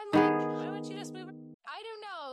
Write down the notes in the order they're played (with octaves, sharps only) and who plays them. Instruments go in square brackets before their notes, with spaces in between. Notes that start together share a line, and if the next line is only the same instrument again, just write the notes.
[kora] D#3 B3 G#4